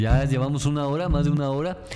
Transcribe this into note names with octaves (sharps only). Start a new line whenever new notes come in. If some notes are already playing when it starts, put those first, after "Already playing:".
D3
E3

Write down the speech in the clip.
Ya llevamos una hora, más de una hora,